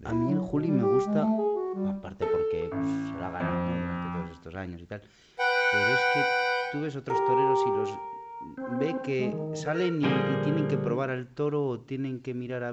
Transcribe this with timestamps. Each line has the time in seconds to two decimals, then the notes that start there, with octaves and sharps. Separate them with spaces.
0.10 E4
0.27 F#3
0.51 B2
0.67 G3
0.82 G4
1.05 G#3
1.20 A3
1.38 G#4
1.55 F#4
1.74 G3
2.22 A4
2.71 A1
3.40 F2
5.39 B4 F#5 G5
7.10 G4 A#4
8.57 C4
9.19 G#3
9.33 D#3
9.66 A#4
10.03 A#2 D3 F3 G3 A#3 G#4